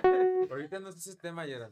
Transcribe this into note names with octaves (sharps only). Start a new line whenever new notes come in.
F#4